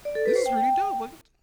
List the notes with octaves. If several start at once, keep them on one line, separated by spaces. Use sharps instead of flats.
D5
A4
B4
C5
G5